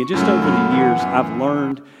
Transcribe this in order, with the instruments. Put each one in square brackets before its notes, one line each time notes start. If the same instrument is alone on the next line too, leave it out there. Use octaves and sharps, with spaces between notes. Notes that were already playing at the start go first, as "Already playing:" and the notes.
Already playing: [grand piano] C#6
F#2 C#3 F#3 A3
F#2 C#3 F#3 A3 B5
F#2 E3 B3 F#5
F#2 E3 B3